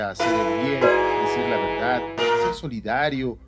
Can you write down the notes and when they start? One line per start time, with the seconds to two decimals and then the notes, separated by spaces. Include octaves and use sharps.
0.19 E3 E4 A4 B4
0.81 G#2 F#4 G#4 B4 D5
2.18 A2 A#4